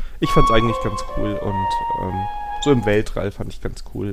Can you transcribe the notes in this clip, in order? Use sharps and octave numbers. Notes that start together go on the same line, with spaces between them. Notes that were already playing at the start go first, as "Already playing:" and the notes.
C#6
C5
D5
A#5
G#5
G#5